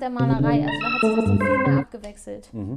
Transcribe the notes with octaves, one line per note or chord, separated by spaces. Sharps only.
C3
D3
A#5
E6
A3
G2
C5
C#3